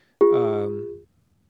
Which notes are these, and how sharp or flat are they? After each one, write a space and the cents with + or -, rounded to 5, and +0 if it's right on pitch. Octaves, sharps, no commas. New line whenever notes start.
F4 +0 G#4 -25